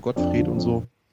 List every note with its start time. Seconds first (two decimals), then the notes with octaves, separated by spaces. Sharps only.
0.16 F2 D4 D5
0.36 D3 F3
0.56 F2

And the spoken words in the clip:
Gottfried und so.